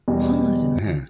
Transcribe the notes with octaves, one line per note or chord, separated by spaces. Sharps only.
E2 B2 G3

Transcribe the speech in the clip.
本能寺の変